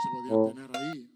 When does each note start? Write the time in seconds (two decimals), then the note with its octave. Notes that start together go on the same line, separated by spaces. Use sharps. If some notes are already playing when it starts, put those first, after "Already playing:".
Already playing: A#5
0.30 A2
0.74 F5